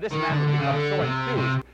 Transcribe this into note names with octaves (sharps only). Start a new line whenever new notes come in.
D#3
D3
D3
C#3
D3
C3
C3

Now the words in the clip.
this man would become so enthused